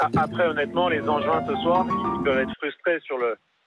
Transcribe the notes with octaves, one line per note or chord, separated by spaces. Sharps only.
A#2
A3
A#2
F2
A3
F2
A2 C#5
C#5
A#3
C#5
A2 D5
E2 F5
A3
G5
E2
A#3 A#5
G3 C#6
C#2 D6
F2
A3